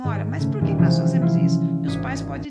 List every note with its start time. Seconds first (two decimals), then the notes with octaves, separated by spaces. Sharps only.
0.04 G#2 D#3
0.38 C#3 A3 C#4
0.61 D#2 A#2 D#3 E3 G3
0.78 C3 E3 F3 G#3 C#4 G4
1.21 C#4 E4 F4 F5 C6
1.87 G#1 D4 D#6 G#6 B6 C#7